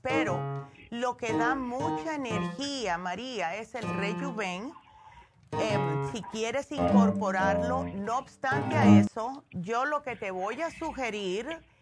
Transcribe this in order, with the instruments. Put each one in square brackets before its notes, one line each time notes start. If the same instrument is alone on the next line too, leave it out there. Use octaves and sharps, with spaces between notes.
[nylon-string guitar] D#3
C#3
D#3
D#3
F3
F3
D#3
C#3
F2
G2
F2
C#3
C3
A#2
G#2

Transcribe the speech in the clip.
Pero lo que da mucha energía, María, es el rejuven. Em, si quieres incorporarlo, no obstante a eso, yo lo que te voy a sugerir